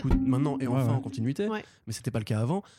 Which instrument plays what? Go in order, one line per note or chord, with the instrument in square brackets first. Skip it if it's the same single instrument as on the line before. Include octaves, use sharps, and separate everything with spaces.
[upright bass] C4 C#4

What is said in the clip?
coup maintenant est Ouais, enfin ouais. en continuité, Ouais. mais c'était pas le cas avant.